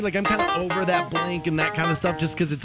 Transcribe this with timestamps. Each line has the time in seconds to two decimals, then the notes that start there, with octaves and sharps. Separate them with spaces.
0.25 D#3 G#4
0.39 F4
0.48 G4
0.70 G#3 D#4
0.94 F4
1.15 D#3 G4
1.61 G#3 G#4
1.84 G4
2.06 D#3